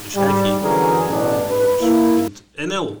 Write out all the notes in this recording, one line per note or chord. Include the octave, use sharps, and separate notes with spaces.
G#2 G3
D3 E3 F#3 C#4 G#4 A#4
A1 B2 D4
B4
A#3 E4